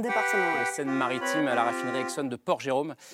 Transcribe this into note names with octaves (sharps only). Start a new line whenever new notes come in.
G4 B4 F#5 G5
F4 G4
C4 B4 C#5 B5
C4 F4 G4